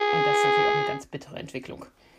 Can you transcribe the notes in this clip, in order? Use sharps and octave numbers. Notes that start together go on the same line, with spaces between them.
G#4